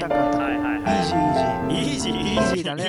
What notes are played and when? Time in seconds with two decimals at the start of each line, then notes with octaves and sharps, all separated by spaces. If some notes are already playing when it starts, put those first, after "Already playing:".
Already playing: D3
0.10 D4 D5 F5
0.48 D4
0.86 F2 E5 G5
1.11 F5 A5
1.24 C3
1.36 E5 G5
1.62 C3
1.99 D2
2.37 C3 C5 E5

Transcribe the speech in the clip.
簡単簡単。はいはいはい。イージーイージー。イージーイージーだね。